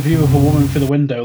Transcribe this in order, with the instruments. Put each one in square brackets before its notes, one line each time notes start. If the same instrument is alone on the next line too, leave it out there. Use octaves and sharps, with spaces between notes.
[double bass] C2 F#2 [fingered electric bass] C3